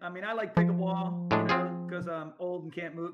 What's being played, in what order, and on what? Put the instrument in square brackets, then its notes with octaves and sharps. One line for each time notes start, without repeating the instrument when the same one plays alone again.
[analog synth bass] F3
[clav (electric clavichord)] A2 G#3 D4
C4 F4 G#4